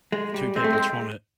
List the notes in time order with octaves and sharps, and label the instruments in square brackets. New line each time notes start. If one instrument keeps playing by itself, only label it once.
[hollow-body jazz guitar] G#3
G3
[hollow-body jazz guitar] G#3 [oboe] C4
[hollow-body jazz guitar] A3
G#3